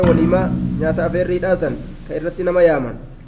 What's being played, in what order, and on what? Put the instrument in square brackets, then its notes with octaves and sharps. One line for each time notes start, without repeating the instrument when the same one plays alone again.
[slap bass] F1 B1